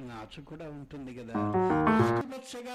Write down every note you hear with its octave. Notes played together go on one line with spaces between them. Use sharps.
G#2
F#3
D#2
A3
A#2